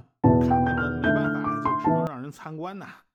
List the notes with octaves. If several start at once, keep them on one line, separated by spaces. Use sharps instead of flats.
E2 B2 B3 E4 A5
G5
G6
F6
D3 A3 E4 G6
F6
D6
C6
E3 B3 E4 A5